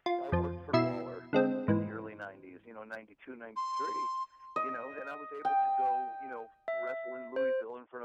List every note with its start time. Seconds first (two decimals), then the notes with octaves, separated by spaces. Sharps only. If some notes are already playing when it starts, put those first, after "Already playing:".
0.06 F4
0.32 F2 F3
0.73 B2 E4 E5 C7 E7
1.33 D3 G#3 C4
1.68 G#2 E3
3.56 C6
4.56 D#5
5.45 G5
6.68 E5
7.36 C5